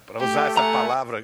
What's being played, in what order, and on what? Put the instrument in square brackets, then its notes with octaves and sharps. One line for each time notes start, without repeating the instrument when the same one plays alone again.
[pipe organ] A3 [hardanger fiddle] G4
[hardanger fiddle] F#5 G#5 [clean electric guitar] A#5